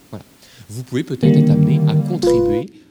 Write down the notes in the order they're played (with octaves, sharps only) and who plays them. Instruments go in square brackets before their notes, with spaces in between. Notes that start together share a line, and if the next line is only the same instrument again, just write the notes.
[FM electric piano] D3 G3 A#3 [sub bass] D#3
[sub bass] F1 [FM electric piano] F4 B4